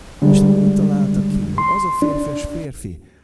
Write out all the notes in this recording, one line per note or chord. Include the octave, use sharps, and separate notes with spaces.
D3 G3 G#3 D4
C6
D4